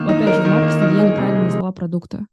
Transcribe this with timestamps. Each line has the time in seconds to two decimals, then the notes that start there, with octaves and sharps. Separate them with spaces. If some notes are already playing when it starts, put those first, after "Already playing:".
Already playing: D#3 A#3
0.09 D#4
0.27 A#4
0.45 D#3
0.62 A#3
0.82 D#4
0.99 G#4
1.18 C3
1.36 G#3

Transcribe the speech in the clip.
Опять же, в маркетинге я неправильно назвала продукты.